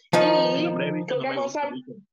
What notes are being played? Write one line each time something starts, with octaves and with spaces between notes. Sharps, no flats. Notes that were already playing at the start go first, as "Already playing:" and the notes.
D#3 F3 D#4